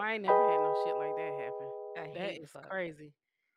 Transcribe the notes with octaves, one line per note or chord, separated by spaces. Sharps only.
G#4 B4 D#5 G5 B5